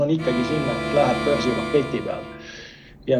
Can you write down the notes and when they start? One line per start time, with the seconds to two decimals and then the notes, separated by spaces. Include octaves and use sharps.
0.20 D2 E4 F4 B4 D6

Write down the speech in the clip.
on ikkagi sinna, et läheb börsipaketi peale. ja